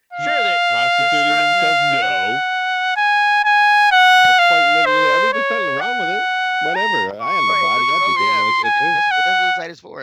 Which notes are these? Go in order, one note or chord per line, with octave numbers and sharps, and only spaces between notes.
F5
F#5
G#5
G#5
F#5
F5
C5
C#5
F#5
A#5
C#6
C6
G#5
F#5